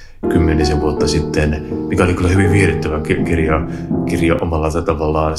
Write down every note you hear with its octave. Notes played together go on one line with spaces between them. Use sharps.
D#2 D#3 G3 A#3 F4
F#4
D#2 D#3 G3 A#3 A4
D#2 D#3 G3 A#3
G4
D#2 D#3 G3 A#3 G#4
E2 C3 F3
E2 C3 F3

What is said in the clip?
kymmenisen vuotta sitten, mikä oli kyllä hyvin viihdyttävä kirja, kirja omalla tavallaan.